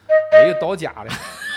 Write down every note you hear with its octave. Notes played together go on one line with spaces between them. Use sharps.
D#5
D#5